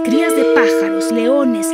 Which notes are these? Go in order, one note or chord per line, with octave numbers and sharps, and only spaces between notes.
A4
A#4